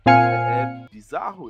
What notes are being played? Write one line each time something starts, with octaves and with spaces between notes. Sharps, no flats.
A#2 C4 F5 G#5 F6 C#7